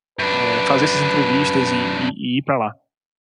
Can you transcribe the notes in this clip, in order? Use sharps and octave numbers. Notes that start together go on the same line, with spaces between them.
F#2 D4 B4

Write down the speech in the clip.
é, fazer essas entrevistas e, e, e ir para lá.